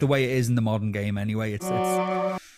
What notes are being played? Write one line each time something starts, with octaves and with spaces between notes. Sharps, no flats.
F#3 D5